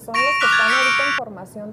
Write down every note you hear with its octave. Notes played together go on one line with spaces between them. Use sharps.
C#6 A#6 D7 F7
D6 F6 F#6 B6 F7
F6 G#6 A6
E6 F6 G6 B6 C#7 D7
D7